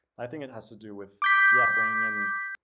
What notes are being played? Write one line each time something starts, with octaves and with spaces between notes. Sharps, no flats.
D6 G6 B6